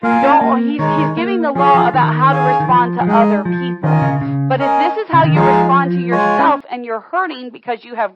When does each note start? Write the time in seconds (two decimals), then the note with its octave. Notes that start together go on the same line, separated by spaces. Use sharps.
0.02 A#3 F4 A#4 F5 G#5
0.22 C#4
0.41 A#3
0.79 D#3 G#3 D#4 C#5
0.98 D#3
1.17 A#3
1.54 F3 C#4 G#4 F5
1.74 F3
1.94 D#3
2.31 C#4 G#4 C#5 F5 G#5
2.60 D#3
2.69 F3
3.01 F3
3.07 G#3 D#4 G#4 D#5 G#5
3.45 F3
3.83 D#3 C#4 F4 A#4 D#5 G#5
4.02 C#3
4.21 C#3
4.59 C#4 A#4 D#5 G#5
5.13 C#3
5.24 D#3
5.35 F3 G#3 D#4 G#4 F5
6.11 G#3 F4 C#5 G#5
6.39 C#4